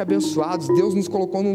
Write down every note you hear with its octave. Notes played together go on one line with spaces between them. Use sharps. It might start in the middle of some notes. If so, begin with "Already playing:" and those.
D#4
E4
E4
E4
F4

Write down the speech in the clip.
abençoados. Deus nos colocou num